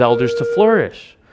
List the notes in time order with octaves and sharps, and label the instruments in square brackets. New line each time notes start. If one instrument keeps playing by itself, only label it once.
[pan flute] A#4